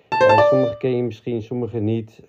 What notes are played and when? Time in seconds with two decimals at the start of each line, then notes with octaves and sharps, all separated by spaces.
0.12 A5
0.21 C5
0.29 A5
0.38 D5